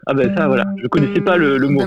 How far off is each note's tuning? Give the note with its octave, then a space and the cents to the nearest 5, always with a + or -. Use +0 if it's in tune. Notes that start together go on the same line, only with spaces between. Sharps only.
G3 +10
G3 +45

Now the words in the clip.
Ah ben ça, voilà, je connaissais pas le, mot.